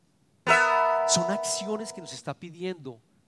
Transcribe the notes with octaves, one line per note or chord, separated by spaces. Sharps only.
B3 A#4 E5